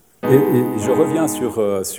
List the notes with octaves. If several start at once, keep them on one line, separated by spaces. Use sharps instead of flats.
B2 G#3 B3 D#4
B2 G#3 B3 D#4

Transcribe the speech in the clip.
et, je reviens sur, euh,